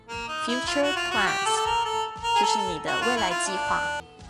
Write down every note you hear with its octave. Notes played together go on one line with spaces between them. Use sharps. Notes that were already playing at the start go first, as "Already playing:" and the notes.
A#3
D#4
E4
F4
F#4
F4
F#4
G4
A4
A4
A#4
A4
A#4
G#4
A4
A4
F#4
F4
E4
F4
D4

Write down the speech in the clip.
future plans，就是你的未来计划。